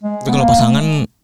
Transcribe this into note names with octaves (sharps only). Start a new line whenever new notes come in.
G#3
B3
A#3
A3
G#3